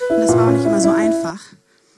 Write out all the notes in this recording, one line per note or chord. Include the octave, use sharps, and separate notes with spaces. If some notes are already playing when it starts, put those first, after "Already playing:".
Already playing: B4
E4
A#2
C#4
E4
E4
E4